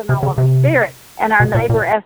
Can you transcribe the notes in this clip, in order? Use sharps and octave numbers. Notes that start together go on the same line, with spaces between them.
C3
C#3
C3
B2
A#2
A#2